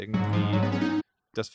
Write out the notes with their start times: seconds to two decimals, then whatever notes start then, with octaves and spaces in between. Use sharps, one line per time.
0.13 G#2 F#3
0.33 F3
0.53 F#3
0.63 B3
0.72 C#4
0.81 D#4